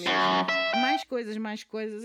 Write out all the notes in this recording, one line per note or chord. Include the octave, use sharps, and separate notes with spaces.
F#2
E5
G5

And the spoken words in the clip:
Mesmo. Mais coisas, mais coisas.